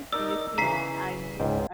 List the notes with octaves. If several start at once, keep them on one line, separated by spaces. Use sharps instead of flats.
D#4 A#4 D5 E6
C#3 E3 A#5 B6 C7
C#2 G#2 G5